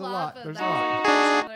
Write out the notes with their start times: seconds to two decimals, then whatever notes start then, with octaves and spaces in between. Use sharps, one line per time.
0.58 D#4 F#4
1.05 D4 G#4